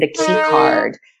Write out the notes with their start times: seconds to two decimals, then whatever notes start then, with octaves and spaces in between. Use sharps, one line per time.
0.18 D#4 A#4
0.32 A4
0.48 A#4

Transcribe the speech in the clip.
the key card.